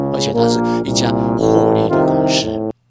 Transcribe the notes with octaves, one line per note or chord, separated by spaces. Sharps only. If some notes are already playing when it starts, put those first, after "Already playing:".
Already playing: C#2 C#3
A#1 A#2 A#3
C2 A#2
A1 A2
C2 C3 D#3 F4
A2